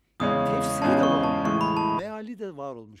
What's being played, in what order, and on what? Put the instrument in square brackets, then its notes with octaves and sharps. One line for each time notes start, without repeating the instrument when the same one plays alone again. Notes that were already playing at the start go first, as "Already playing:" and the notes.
[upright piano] E2 C#3 G#3 C#4 [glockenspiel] D#6
[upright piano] E2 C#3 G#3 C#4 [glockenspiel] A5
[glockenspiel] C#6
A5
[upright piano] A2 E3 G#3 [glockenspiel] C#6
[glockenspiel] B5
A5